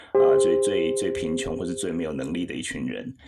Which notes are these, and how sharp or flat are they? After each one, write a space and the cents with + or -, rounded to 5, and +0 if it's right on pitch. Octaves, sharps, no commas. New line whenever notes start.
G4 +40 C5 +0